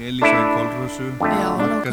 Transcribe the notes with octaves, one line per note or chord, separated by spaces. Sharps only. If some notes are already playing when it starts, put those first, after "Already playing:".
A3 D4 E4 A4
F2 D3 A3
D4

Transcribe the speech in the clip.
Elísa í Kolrössu, Magga.